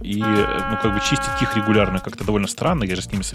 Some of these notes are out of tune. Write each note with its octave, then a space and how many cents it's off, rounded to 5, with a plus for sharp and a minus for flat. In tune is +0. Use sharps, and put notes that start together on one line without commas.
C#4 -25